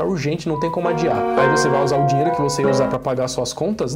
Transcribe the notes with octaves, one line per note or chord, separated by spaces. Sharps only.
B5
A#3 F#4
A#4 C5
F4 F5
B4 G5
E3 G#3 C4 E4 C#5 F6 A#6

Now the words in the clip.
é urgente, não tem como adiar. Aí você vai usar o dinheiro que você ia usar para pagar suas contas?